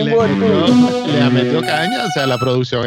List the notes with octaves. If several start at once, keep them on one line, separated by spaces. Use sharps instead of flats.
G2
B3
B2
F#5
E6